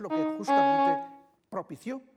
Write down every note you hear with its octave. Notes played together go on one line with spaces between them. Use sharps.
D#4
C#4